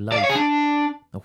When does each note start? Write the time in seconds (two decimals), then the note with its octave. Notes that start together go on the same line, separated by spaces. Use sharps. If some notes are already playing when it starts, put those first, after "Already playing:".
0.12 D5
0.18 F5
0.24 C#5
0.29 G#4
0.35 D4